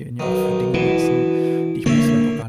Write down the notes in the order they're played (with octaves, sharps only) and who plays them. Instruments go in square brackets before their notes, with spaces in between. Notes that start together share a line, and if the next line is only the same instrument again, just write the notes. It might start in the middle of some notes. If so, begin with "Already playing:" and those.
[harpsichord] B1 D#3
[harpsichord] B2 [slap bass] E3
[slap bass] D3 A#3 [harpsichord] C#5 E5